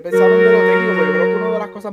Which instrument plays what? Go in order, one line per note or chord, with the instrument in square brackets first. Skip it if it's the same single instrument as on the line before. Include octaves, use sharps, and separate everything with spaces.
[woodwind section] F#3 F#4 A#4